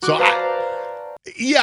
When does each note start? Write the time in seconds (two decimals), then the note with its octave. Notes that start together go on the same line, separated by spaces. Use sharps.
0.02 F#4 D6 F#6
0.19 B4 C5 D5 F5 A5 A#5